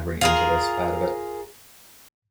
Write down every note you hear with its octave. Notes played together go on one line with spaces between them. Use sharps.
F4 G#4 A#4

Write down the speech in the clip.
to bring into this part of it.